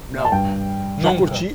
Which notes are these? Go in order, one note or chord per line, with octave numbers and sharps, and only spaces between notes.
A5
G2 G5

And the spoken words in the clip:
Não. Já Nunca. curti.